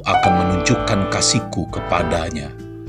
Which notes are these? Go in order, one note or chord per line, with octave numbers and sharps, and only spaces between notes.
F#5
A2 E3 A3 D4 A4 G5
C#3 G3 B3 E4 A4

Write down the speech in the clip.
akan menunjukkan kasihku kepadanya